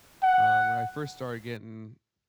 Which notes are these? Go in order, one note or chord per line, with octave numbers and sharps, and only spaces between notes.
F#5